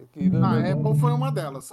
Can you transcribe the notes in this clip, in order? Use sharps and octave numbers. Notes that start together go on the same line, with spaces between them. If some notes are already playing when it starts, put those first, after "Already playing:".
F#3
C3
A3
D4
D3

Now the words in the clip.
Que não, A não- Apple foi uma delas.